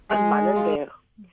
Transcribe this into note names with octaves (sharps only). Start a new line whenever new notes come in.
G#3
F4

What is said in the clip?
in Mannenberg